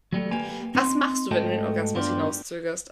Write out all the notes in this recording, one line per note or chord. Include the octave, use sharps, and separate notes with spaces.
F#3 G3 A3
A#3 G4 B4 G#5
C4 D#4 C6
G#2 A3 F#4 A4 D#5 G5
G2 B3 D4 F4 G4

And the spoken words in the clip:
Was machst du, wenn du den Orgasmus hinauszögerst?